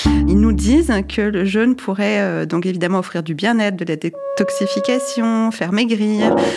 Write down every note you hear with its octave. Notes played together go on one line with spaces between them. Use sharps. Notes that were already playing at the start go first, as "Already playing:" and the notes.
C#2 A3 D4
C#5
G#1 F#2 A#2 E3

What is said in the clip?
Ils nous disent que le jeûne pourrait euh, donc évidemment offrir du bien-être, de la toxification, faire maigrir,